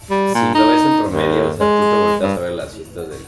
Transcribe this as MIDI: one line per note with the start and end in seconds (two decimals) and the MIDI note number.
0.10 0.34 55
0.35 0.52 46
0.55 1.05 63
1.11 1.52 39
1.61 2.17 56
2.22 2.34 43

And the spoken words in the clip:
si lo ves en promedio, o sea, tú te volteas a ver las fiestas del